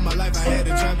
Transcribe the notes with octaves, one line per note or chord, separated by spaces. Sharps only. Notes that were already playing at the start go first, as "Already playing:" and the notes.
E2 C4 D#4 E5
F4